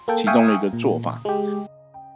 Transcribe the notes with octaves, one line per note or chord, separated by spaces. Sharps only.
A#3 A4 G5
E5 F5 G5 G#5 C#6 D#6
A#2
G#3 G4